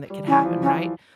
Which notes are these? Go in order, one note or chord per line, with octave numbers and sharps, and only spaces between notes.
G3
E3 C#4
F3
E3 C#4